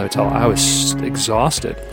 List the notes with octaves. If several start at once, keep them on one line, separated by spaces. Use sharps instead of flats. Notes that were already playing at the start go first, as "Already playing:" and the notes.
C#3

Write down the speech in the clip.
hotel. I was exhausted.